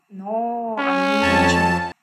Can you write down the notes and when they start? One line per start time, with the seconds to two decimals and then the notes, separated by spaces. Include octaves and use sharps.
0.79 C#4
1.22 F2 A5